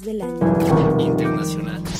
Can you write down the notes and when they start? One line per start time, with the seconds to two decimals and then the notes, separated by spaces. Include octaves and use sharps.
0.22 B3
0.41 F#1 B1 E2 G2 G#3 G#6
0.69 D#1 C2 F2 B2 D#3 C#6
1.21 D6 G6 A#6 C#7